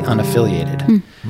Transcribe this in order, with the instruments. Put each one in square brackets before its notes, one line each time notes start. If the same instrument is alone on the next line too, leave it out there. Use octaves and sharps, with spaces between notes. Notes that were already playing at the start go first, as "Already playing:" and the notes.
Already playing: [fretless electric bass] G2 E3 G3 [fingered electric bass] C#3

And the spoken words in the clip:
unaffiliated,